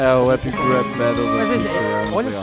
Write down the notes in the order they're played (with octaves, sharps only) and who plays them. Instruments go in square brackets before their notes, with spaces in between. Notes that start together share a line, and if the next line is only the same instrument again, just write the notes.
[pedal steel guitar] G#3 C#4 C#6
[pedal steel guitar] C#4 [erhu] D6
[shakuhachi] D#5
[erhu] A#4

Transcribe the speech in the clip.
É, o Um Epic Rap Battles Mas of esse- History era muito olha legal.